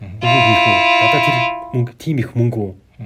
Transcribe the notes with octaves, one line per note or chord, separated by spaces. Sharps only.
E4 F4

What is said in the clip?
үгүй хийх үү надад тэр мөнгө тийм их мөнгө